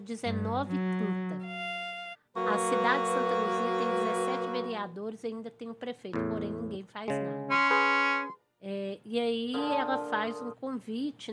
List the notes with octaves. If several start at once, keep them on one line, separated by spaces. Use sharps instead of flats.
G2
F#3
F5
F#3 A#3 F#4 B4
E2 A2
C#3 G#3
C#4 C6
G#4 B4 C6
A#2 D3 F3 G#4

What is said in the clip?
19h30. A cidade de Santa Luzia tem 17 vereadores e ainda tem um prefeito, porém ninguém faz nada. É, e aí ela faz um convite,